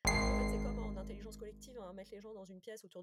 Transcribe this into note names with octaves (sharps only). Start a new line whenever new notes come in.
G#1 C7